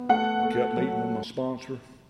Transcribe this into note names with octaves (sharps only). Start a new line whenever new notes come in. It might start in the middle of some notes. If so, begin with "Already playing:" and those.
Already playing: B3
A3 F#5
A3
F#3